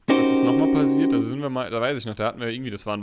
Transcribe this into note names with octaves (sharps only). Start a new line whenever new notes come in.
C#4 D#4 F#4 G4 A#4 C5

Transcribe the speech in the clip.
das ist nochmal passiert. Da sind wir mal, da weiß ich noch, da hatten wir irgendwie, das war ein